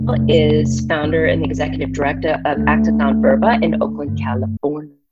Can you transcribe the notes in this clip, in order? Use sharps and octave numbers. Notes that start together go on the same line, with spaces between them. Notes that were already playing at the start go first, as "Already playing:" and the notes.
Already playing: E2 C3 A3 D4
G1 G2 E3 C4
D2 D3 A3 D4 A4
G2 D3 A3